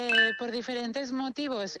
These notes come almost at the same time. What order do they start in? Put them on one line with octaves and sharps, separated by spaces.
E7 G6 F#7 A6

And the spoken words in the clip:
por diferentes motivos.